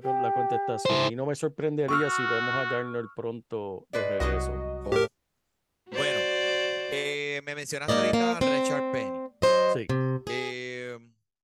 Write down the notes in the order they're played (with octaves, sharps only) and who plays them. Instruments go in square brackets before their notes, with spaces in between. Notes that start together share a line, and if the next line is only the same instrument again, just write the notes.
[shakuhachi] G4
[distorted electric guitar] E4 C5
[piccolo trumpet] F#4 [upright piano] C#6 E6 F6
[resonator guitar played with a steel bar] G#3 B4 D5
[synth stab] C2 D#5 [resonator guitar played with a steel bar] F#3 F#4
[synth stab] A2 [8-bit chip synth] G4 A#4
[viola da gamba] F#4 C5 D5
[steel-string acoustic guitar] G#2 F#3 A#3 D5 D#5
A#3
C4
F#3 C5 D#5
C3
G#4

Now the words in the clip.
la contestación. Y no me sorprendería si vemos a Darnold pronto de regreso. Oh. Bueno, eh, me mencionaste ahorita a Richard Penny. Sí. Eh,